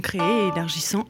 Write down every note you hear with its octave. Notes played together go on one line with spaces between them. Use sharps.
D4